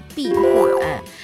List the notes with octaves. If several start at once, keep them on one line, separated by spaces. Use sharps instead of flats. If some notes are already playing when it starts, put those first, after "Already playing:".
F4
G4
B5
C5